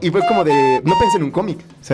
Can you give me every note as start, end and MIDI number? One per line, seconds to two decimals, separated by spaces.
0.20 0.41 77
0.49 0.76 81
0.88 1.14 82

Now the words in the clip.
y fue como de, no pensé en un cómic, Sí.